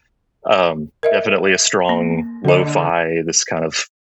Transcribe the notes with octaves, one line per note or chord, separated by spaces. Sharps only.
A#4 D#5 E5
A#3 C6
D3 A4 D#5